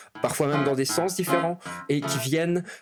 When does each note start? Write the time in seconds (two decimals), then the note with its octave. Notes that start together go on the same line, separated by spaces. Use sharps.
0.15 A2
0.52 F3 A3 C#4 F4
0.89 A2
1.27 F3 A3 C#4 F4
1.65 F2
2.02 C#3 F3 A3